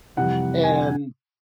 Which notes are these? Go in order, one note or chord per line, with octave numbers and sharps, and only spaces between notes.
F2 C3 E3 G3 F#5
G#5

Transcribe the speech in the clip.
And